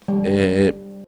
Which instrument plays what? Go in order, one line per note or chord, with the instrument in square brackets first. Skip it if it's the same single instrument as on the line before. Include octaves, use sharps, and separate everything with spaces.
[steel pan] G3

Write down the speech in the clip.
é,